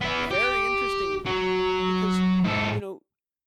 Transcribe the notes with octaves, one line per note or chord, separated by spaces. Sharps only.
B3 E4
G4
F#3
G#2 A4